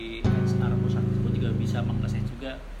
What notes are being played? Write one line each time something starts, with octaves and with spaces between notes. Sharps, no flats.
G#2 C3 F#3